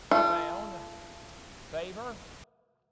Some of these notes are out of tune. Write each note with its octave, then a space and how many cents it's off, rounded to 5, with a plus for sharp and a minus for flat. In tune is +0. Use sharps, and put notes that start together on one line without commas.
F4 -40 A4 -15